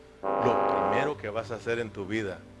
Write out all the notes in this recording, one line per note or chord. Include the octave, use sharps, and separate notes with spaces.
A1 G2 C4 G#4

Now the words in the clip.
lo primero que vas a hacer en tu vida